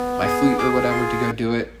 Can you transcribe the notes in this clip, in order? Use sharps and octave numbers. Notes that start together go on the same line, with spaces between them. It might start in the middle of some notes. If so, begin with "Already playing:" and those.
Already playing: B3
G#4 D#6
G#4 D6
F4 C6